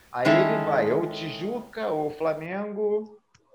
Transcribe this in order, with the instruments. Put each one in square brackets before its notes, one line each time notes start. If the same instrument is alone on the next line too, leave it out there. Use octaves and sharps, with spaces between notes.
[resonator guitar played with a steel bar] D#3 G#3 C#4 E4 A4